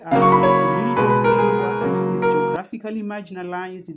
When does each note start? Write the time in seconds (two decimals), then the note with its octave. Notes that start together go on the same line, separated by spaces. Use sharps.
0.11 C#3 F#3 A#3 F5
0.22 C#6
0.32 B5
0.43 C#5
0.96 B2 G#3 B4
1.10 B4
1.24 A#4
1.38 G#4
1.81 C#3 F#3 A#3
2.22 A#4